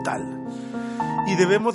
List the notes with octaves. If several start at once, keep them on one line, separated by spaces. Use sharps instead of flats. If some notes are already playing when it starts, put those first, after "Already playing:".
Already playing: C3 E3 G#3 A5 A#5
C3
A#3
A#3
D#3 A5
A#5
A5
D#3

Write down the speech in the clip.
tal. Y debemos